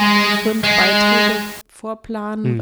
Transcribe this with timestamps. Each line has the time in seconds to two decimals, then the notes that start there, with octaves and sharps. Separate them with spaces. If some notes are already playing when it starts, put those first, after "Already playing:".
Already playing: G#3
0.63 G#3